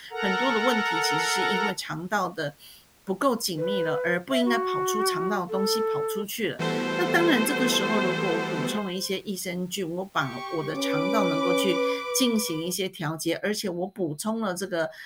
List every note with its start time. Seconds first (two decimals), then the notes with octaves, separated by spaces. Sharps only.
0.11 A4 A#4 F#5 A#5
3.57 B4
4.31 E5
4.45 F#4
5.49 A4
6.59 E3 G3 A3 B3 F#4 A4 C5
10.17 G4 C#6
10.76 C#4 B4 D6